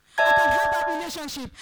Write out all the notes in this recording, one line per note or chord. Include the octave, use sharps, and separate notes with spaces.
D5 E5 A5 G#6